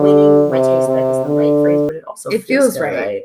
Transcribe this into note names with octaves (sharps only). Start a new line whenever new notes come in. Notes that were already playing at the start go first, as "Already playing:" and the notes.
Already playing: D3
C3
C3
D3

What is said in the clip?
winning my taste back is the right phrase, but it also it feels good, right.